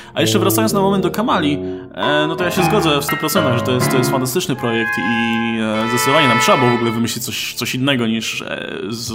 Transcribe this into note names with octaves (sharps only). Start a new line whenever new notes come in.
A2
D#2
F#2
F#4 B5
D#1 G#3
D#2 E4 G5 G#5 D#7
E6 A#6 C7 F7
G#1 G#3 D#4 C#5 F6 F#7
D2 C#3 F4 B6
C5 G#5
D4 A4 B4 B5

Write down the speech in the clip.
A jeszcze wracając na moment do Kamali, e, no to ja się zgodzę w 100%, że to jest, to jest fantastyczny projekt i e, zdecydowanie nam trzeba było w ogóle wymyślić coś, coś innego niż e,